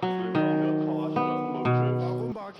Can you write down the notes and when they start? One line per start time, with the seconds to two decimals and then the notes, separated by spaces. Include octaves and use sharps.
0.02 F#3
0.35 D#3
1.16 B3
1.65 B2